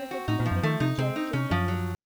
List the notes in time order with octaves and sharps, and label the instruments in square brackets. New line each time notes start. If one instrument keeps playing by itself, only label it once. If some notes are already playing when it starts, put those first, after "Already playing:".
Already playing: [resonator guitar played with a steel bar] C4
F#4
[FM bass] A2 [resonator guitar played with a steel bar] D#4
[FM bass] A#2
[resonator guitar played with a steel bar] F3
[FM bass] F#2
[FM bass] D#3 [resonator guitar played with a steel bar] A3
[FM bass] C3 [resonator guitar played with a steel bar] D#4
[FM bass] C3 [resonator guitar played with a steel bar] C4
[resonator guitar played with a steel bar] D#4
[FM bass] C3 [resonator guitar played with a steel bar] C#4
[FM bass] F#2 [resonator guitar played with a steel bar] F3
[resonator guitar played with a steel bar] F#3